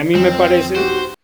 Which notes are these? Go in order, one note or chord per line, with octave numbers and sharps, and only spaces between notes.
F2 C4
B1 F#4 G4 C5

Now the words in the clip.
a mí me parece